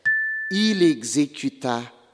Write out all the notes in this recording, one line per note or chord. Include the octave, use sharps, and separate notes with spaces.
A6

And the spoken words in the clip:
il exécuta